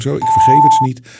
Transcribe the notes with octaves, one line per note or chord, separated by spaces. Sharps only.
A5